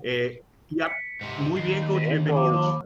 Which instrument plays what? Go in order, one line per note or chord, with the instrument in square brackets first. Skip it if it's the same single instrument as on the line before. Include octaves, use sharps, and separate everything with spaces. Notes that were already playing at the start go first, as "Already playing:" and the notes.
[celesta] B6 C#7
[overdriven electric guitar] G#2 C3
[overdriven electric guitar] D#2 [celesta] C7
[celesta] F5 B5 D6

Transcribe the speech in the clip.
Eh, ya, muy bien, coach, Bien, bienvenido.